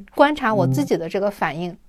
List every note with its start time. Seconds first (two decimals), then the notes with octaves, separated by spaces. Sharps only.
0.50 C3 F3 C4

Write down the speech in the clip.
观察我自己的这个反应。